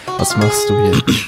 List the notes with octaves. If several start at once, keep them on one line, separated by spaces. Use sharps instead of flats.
F#4
G4
F4
G#4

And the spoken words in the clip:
Was machst du hier?